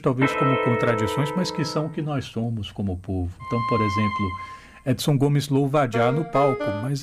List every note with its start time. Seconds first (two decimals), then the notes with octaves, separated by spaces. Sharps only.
0.22 D#4 A4 B4 C5 E5
3.44 C6
5.94 A#3
6.34 G#4
6.60 D4